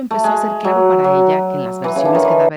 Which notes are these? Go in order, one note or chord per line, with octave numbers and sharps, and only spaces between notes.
A3
G#3
F#3
F#3
E3
C#3
D3
D#3
E3